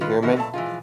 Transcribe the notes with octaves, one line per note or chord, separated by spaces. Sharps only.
D#3 F4 B4
D3 D#3 F3 E4 F#4 A#4
A#2 A3 A5
E3 F3 G#3 F4